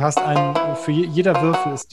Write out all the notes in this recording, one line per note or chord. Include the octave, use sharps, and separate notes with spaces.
F#3 F#4
F3 F4
E3 E4
F3 F4
F#3 F#4